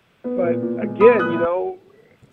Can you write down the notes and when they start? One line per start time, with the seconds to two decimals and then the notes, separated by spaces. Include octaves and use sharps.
0.24 B3
0.43 A#2
0.62 A#2
0.81 G#3
1.00 B3 B5 D#6
1.19 A#2 D#6 F#6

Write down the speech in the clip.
But again, you know,